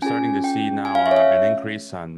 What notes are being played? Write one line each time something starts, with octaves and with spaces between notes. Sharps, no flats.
C#4 F4 G#4 G#5
G5
G#5
F5
E5
C#5
E5